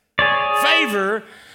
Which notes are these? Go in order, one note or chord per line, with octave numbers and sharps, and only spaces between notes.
G#4 C#5 D5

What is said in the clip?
Favor